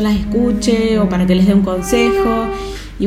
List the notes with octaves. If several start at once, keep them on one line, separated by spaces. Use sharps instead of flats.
G#3
F#3
G4